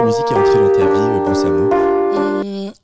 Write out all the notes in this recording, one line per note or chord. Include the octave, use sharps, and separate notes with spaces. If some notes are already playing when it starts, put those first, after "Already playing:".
Already playing: A#3
G4
D4
D4
F4
D4